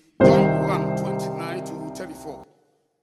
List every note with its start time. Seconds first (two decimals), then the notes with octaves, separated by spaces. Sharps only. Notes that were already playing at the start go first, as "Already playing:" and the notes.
0.20 C2 C3 D#3 C5